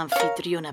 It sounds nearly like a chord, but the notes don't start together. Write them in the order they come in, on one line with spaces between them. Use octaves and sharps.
F5 C#5 A#4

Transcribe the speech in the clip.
anfitriona